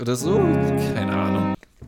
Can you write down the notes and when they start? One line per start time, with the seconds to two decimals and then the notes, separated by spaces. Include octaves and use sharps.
0.23 F2 C#3 G#3
0.97 G2 G3 C4 D#4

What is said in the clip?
oder so. Keine Ahnung.